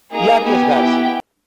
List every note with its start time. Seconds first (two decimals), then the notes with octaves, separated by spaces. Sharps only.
0.12 A#3 D#4 G#4 A#5
0.43 B3 G4 G#5
0.74 B3 E4 G4 G5